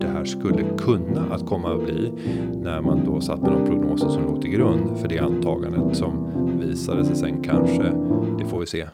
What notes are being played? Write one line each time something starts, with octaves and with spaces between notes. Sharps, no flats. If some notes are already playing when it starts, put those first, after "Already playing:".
Already playing: C3 G3 C4 F4
G2 E3 A3
F2 E3 G3 A#3
E3 A#3 F4 A4
C2 A#2 F3
F2 D3 G3 C4 E4
C3 G3 D4 G4 A#4
D3 A3 C4 G4 A#4
A2 E3 A#3 F4
E2 C3 F3 A#3 F4
E2 C3 G3 A#3 E4
E2 C3 F3
D3 F3 C4
F2 C3 E3 A#3 D4
A2 F3 A#3